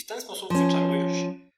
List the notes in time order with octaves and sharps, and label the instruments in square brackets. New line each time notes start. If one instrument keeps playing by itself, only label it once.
[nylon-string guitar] F3 C#4